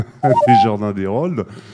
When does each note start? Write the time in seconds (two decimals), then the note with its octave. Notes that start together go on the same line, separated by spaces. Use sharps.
0.23 F#5
0.29 D#5
0.35 A#5
0.42 D5
0.48 G5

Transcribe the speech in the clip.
des jardins d'Hérold.